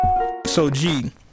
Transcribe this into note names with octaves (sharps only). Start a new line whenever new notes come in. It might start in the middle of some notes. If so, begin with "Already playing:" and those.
Already playing: F#4 F#5
F4 A#4
C#4 F#4 A#4